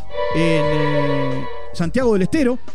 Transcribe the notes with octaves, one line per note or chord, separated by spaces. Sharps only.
A#4 B4 C#5 D5 B5 C#6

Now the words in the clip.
en eh, Santiago del Estero.